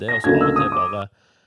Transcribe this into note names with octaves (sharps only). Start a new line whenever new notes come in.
A#6
D2 C#3 F#3 A#3 D#4 G#6
E6
D#6
D6